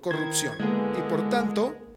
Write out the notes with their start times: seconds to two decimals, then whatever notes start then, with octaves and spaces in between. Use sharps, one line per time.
0.11 D#3 E4 C5 G#6
0.59 D3 G#3 A#3 B3 G#4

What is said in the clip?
corrupción. Y por tanto,